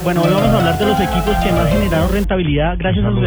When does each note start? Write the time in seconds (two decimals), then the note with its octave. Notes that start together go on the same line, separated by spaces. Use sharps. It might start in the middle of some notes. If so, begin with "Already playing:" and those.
Already playing: F#3
0.16 D#3
0.23 D5 E5
0.38 C3 D#5 F5
0.60 F2 E5 F#5
0.82 C4 F5 G5
0.97 F#5 G#5
1.04 A3
1.12 E5 F#5
1.27 F3 F5 G5
1.41 D#5 F5
1.50 A#2
1.56 D5 E5
1.71 F2 C5
1.94 G3